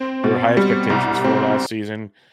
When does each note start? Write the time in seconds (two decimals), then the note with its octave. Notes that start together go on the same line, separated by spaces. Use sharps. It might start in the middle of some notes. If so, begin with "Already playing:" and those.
Already playing: C4
0.24 B2
0.57 G3
0.90 C2
1.24 C4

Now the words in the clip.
there were high expectations for last season.